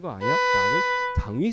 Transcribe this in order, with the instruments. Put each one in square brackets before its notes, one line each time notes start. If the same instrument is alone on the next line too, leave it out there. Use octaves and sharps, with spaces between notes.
[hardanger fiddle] B4